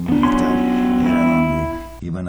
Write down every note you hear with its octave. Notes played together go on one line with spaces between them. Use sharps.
B3 D4
F#3 C#4 C6
E4